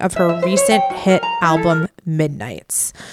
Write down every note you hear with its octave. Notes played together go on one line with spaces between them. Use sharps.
E5
E5
C5
C#5
G5
F#4
A#4
A#5
E4
A4
A#4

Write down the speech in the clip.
of her recent hit album Midnights.